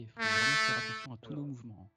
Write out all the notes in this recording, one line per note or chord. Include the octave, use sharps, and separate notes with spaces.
A3